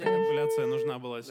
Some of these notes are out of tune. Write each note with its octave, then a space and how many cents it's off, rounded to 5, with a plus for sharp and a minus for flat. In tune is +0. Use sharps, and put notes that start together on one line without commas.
A4 +35